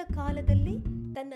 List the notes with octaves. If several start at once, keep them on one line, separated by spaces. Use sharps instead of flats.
E2
F2
G2
G2
A2
A#2